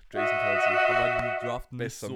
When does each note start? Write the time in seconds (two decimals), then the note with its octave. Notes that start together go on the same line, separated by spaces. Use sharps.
0.14 F#4 D#5 E5